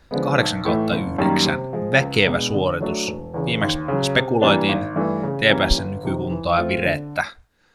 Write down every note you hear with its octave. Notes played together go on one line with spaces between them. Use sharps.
D3 F3 G#3 B3
B1
A2 E3 A3
F#1
F#2 D#3 G3 A#3
C3
F3 G#3
C#2
B2 G#3 B3 D4
D3
F#3 A3 D4 F#4
E1
E2 C#3 E3
D#2
C#3 F#3
C3
E3 G3 A#3 D4
G#1
G2 E3 A3
C#3
E3 G3 A#3 C#4
G1
F2 C3 D#3
E3
A3 C4 F4
D3